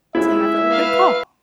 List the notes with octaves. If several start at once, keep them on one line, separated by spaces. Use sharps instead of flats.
G#3 E4 E5
B4 F5